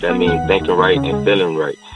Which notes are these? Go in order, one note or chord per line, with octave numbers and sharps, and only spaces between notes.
B3
D#2 F#5
D#2
D#2
D#2
C#3
G#3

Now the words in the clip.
That means thinking right and feeling right.